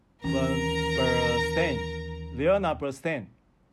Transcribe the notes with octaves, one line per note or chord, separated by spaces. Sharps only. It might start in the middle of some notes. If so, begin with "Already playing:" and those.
D#2 E3 C#4 A#4 A#5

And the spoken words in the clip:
Bernstein Leona Bernstein